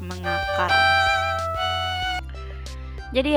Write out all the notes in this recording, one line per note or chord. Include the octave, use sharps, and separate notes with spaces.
D5 G5
D5
E5 G5
F#5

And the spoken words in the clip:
mengakar. Jadi